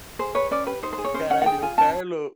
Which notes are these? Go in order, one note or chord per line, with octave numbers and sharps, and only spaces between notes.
G#4 C5
B4 C#5
C#4 D5
G4 B4
D#4 C5
C5
G#4
C#5
C#4 C5
C#4 F#5
F#5
G#4 G5
F4 G#5
C#4 A5